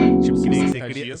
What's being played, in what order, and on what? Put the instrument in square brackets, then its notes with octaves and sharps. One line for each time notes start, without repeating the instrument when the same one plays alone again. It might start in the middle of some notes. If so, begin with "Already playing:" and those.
Already playing: [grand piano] D#2 C#3 F#3 B3 E4
C#3 F#3